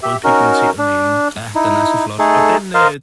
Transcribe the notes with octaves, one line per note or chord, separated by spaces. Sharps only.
G4 E5
C#4 D#4 F#4 A#4
D4
D#4 E4
A3 D#4 G#4 A4
A#4 C5 D#5 F5